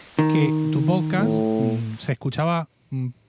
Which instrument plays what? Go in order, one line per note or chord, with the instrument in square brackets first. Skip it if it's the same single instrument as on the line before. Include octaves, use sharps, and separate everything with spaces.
[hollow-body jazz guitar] D#3
[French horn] A2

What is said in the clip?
que tu podcast mm, se escuchaba mm,